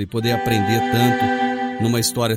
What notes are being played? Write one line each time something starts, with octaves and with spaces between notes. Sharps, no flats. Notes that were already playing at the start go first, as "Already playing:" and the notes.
B3 G4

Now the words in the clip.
e poder aprender tanto numa história